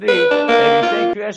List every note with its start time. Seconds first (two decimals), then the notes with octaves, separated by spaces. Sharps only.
0.08 B4
0.31 D4
0.48 A#3
0.83 F4